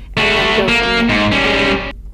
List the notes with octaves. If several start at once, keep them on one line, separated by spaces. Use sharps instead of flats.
A3 F#4
A#3
G#2
G3 C#4